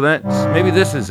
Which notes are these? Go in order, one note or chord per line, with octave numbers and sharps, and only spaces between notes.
G#2 C3 G3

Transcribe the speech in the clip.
that's maybe this is